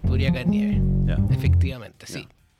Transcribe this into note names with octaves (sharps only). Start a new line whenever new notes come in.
F1
F3
G#3
F#1
G2
C3
F2